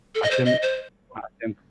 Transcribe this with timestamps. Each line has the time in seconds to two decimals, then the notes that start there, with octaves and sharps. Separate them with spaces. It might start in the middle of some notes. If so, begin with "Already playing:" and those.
0.15 A4
0.23 D#5
0.31 C5
0.45 D#5
0.62 C5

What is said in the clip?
אתם, אתם